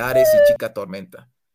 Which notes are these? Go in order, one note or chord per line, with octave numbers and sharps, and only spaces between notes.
E5
D#5
D5